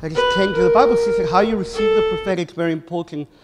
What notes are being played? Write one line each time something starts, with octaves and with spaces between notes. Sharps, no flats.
B4
A#4
A4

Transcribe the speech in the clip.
that is to the Bible says that how you receive the prophetic is very important.